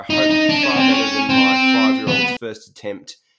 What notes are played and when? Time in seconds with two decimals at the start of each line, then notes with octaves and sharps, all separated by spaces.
0.10 D#4
0.30 D#4
0.49 D4
0.63 C#4
0.76 C4
0.89 C#4
1.29 C4
2.08 B3